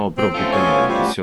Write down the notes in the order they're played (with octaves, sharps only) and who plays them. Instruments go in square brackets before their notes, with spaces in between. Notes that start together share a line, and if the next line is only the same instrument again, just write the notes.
[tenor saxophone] C4
[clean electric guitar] A3 C#4 F4 [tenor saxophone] A4
[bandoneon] B3 F5 G#5 [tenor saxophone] C#5
[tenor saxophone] F3 [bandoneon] G3 F#4 G4